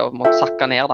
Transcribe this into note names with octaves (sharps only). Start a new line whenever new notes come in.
F4 A4 E5 G5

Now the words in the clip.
å måtte sakke ned,